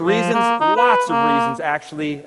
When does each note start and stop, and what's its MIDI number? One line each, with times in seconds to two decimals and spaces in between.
0.06 0.33 53
0.34 0.55 58
0.61 0.76 63
0.77 1.04 71
1.10 1.54 58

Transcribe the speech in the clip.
reasons, lots of reasons actually,